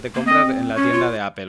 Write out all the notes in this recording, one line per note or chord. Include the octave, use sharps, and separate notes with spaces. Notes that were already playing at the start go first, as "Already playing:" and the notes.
A#3
C4 D#5
C#4 C#5
F4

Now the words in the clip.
te compras en la tienda de Apple.